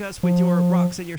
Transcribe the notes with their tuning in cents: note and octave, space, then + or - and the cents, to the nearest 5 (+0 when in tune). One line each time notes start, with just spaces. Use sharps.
F3 +20